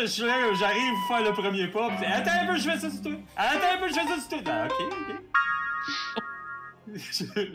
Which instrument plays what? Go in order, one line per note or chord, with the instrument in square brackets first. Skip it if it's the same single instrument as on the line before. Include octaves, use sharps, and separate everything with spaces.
[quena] B5
[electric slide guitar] G#2 G3 F#4 E5 F#5
[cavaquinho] G4
F#5
A5
A#5
D#4
C5
G4
[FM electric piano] C#6 D#6 F6 G#6 A#6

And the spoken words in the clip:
je suis là, j'arrive à faire le premier pas, pis c'est, attends un peu, je fais ça sur toi. Attends un peu, je fais ça sur toi. Ah, ok, ok. Je-